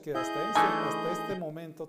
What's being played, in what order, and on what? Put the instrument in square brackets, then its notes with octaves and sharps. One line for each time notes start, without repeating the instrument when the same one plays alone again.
[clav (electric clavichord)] E4 [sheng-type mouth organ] G#4 D#5 G6
[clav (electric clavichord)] E3 A3 D#4 [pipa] D4 G#5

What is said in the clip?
que hasta este, hasta este momento